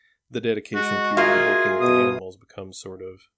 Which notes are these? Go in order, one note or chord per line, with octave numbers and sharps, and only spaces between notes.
G#3 F#4
A#3 F4 F#4 G#4 E5
B2 D#6